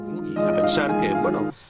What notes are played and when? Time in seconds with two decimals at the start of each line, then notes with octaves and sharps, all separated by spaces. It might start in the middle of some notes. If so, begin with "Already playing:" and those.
Already playing: G#3 F4 G#4
0.11 D#3
0.36 G#3 F4 G#4 D#5
0.53 D#5
0.63 D#3 F5
0.89 G#3 F4 G#4 G#5
1.15 D#3 F5